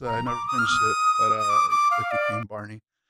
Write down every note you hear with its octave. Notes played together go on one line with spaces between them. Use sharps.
A#5
D6
D#6
F6
D#6
D#6
D6
D6
F5
D5